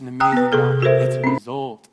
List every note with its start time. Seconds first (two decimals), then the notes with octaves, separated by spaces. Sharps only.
0.20 G5 A#5 D#6 E6 F#6
0.32 B3 B4
0.52 C3 G#4 A4 F6
0.82 F#4 A4 A#4 C5 E5
1.24 C4 C#4